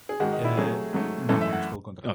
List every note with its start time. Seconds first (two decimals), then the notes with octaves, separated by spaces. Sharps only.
0.09 G#4
0.20 G#2 D#3 G#3 F#4
0.33 D#4
0.44 E4
0.56 C3 F#3 A3 G#4
0.93 G#2 F#3 A3
1.29 F#2 E3 A3 A4
1.41 E5
1.53 F#5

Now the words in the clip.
Eh, não, antes pelo contrário.